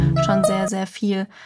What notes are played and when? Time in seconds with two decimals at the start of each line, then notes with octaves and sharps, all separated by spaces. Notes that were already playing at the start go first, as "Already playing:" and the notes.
Already playing: D2 C#3 E3
0.16 E5
0.44 D#5